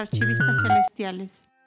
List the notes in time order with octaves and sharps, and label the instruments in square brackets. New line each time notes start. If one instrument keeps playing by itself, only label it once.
[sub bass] G#2
[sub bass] A#2 [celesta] G#6
[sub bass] C3 [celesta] F#6
[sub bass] G#2 [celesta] F6
[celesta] F#5